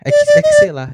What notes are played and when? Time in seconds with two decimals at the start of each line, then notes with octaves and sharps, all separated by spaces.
0.10 D5
0.27 D5
0.43 D#5
0.52 D5